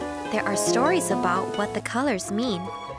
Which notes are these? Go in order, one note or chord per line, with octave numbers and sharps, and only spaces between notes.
D4
C5
G#3
F3
B5
B3
A4
F#5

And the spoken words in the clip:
There are stories about what the colors mean.